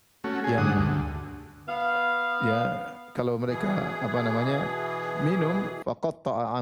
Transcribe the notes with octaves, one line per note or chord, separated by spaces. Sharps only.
A3 C#4 F#4
G#4
G2 D3 F#5 D#6
D2
B3 F5
B2 E3 G#4